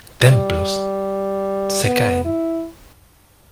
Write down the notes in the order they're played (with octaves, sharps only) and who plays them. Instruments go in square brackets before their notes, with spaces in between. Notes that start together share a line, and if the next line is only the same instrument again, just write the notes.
[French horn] G3
B3
E4